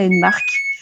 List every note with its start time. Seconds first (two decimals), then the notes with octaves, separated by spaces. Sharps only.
0.11 C#7
0.25 G#6
0.39 D#7
0.54 C#7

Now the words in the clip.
à une marque.